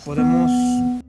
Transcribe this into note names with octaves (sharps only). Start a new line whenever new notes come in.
B3